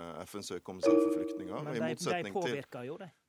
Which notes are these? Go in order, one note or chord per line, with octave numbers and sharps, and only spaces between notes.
D#4 E4 A#4 C#5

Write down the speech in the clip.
FNs høykommissær for flyktninger. Men de, de påvirker jo det.